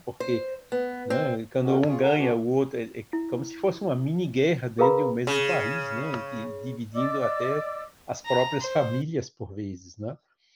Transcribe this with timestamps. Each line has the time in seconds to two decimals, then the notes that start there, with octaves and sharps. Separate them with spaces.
0.20 C5
0.72 B3
1.10 C4
1.64 B2 D3 G#3 C4 C#4 F#4
1.87 F4 G#4 C#5
2.03 A4 A#4 F5 F#5 A#5
2.17 G#3 A3 B3 D4 F#4 C#5
3.13 E4
4.79 G#4 A#4 B4 F5 A#5 B5
5.27 C#3
6.94 D5 D#5 D6 E6
8.26 A#5
8.61 C5